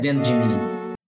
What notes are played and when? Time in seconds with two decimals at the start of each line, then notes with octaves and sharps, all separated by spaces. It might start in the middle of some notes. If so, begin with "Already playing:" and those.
0.15 D4 F#4 A4 D#5 F5
0.58 F#3 A#3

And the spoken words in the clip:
dentro de mim.